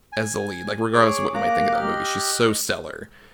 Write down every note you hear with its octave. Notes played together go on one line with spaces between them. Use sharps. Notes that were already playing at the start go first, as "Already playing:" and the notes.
G#5
G#4 C#5 D6
A#3 A#5 D6 F#6
G4 D#5 F6 F#6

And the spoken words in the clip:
as the lead, like regardless of what you might think of that movie, she's so stellar.